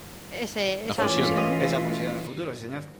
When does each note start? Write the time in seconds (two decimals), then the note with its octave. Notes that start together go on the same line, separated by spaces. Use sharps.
0.98 E3 A3 C#4 F4 D5
1.37 D#5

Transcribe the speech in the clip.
esa fusión. Esa fusión en el futuro, sí, señor.